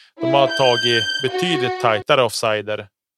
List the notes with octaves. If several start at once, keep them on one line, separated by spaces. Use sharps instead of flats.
E4
G6
F#4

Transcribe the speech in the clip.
De har tagit betydligt tajtare offsider